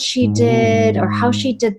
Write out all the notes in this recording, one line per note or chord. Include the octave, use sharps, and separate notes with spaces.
G#2
A2
B2
G#2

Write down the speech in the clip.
she did, or how she did